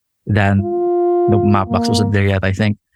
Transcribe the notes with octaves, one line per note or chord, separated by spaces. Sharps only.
F4
A#3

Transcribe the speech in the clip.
than the Mapbox wasn't there yet, I think,